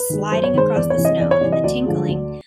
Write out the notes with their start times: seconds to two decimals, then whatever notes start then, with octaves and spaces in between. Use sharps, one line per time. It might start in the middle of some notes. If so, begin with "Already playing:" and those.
Already playing: B4
0.09 D#3 G#3
0.32 F#2 C5
0.44 C#5
0.53 D#3 G#3 C5
0.76 E2 D5
0.90 C#5
0.97 C3 E3
1.05 D#5
1.19 E2 D5
1.31 C#5
1.41 C3 E3 D5
1.52 D#5
1.64 D2 D5
1.86 D3 F3 G#3
2.08 D2